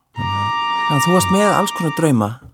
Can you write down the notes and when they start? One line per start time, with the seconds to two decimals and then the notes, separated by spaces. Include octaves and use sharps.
0.18 A#5 D6